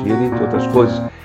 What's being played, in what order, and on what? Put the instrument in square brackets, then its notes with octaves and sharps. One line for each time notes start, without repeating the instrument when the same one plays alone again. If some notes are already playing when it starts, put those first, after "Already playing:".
Already playing: [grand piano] C3
F#4
A#2
C4
A#2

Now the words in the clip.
dinheiro, entre outras coisas,